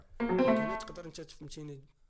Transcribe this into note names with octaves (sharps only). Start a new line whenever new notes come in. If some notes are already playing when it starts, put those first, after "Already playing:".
A#3
F#3
C4
A3